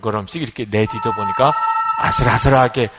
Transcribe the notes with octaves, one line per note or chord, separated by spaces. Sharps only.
A5 A#5 E6